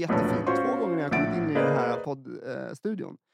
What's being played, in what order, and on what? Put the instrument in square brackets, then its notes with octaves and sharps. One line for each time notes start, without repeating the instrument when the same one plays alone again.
[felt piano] E1 A#1 A2 B4 C#5 A5
C#4 F4 F#4 C5 C6 C#6
A#1 A2 E5 F#5 A6 D7
A#3 G#4 B4 C5 D5 D#5